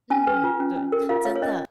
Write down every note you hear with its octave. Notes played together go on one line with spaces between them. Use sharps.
C#4 G#5
B4
F4
C#4
C#4
A#4
F4 F5
C#5 F5
C#5
C#4 D#5